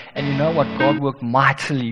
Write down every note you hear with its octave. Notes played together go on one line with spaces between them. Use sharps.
F#2 A3
A2 D#4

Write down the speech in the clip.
And you know what? God worked mightily.